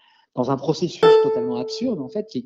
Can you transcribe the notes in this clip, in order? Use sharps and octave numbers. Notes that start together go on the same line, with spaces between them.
A4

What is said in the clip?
dans un processus totalement absurde, en fait, qui,